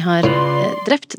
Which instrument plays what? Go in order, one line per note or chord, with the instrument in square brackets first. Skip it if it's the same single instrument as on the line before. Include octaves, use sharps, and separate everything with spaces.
[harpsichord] A2 [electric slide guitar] C#3 F4 B4 [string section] D5 C6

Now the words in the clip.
har eh, drept.